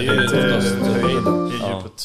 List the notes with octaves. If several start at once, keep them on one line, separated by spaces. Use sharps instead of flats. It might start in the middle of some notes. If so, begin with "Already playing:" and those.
G2 F6
G6
F6
D3 G3 C4
G2
G3 C4
F2 D6
F3 D4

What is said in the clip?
Det är ju inte höjden, det är djupet.